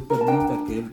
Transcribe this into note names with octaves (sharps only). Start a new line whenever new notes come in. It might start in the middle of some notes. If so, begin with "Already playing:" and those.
A#4
A5
D4 G5